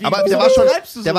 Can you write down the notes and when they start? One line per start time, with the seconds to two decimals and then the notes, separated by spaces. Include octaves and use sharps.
0.18 D5
0.26 G4
0.34 D#5
0.42 C5